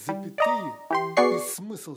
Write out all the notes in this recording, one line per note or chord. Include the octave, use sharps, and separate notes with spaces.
G3
D5 D#5 A#5
E3 G4 C6
B3 F#4 G#4 D5 C#6 C7